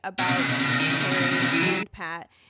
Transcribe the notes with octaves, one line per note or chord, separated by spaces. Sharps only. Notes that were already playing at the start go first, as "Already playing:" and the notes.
B2
C#3
B2
C#3
B2
C#3
D#3
C#3
C#3
B2
C#3
B2
C#3
E3
F#3